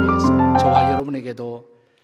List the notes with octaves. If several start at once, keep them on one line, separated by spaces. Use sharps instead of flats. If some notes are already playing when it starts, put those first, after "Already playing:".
Already playing: F2 G3 F6
D6
C3 C6
A5
C4 G5
F5
G5